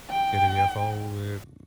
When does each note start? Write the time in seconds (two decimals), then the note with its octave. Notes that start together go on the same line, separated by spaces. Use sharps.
0.10 G5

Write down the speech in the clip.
Hér er ég að fá uh,